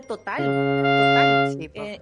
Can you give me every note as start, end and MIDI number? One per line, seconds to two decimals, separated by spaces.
0.39 1.61 49
0.39 0.80 77
0.83 1.46 77